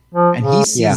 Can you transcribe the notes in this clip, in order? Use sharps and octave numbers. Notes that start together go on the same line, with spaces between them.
F3
C#3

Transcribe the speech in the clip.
And he sees Yeah.